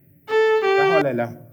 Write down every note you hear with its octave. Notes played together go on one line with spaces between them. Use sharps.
A4
G4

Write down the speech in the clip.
صح ولا لا؟